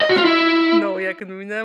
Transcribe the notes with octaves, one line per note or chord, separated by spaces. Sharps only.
D#5
F#4
F4
E4